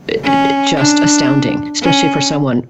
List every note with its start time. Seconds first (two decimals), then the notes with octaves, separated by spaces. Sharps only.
0.23 C#4
0.76 D4
1.82 C#4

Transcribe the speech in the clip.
uh, just astounding, especially for someone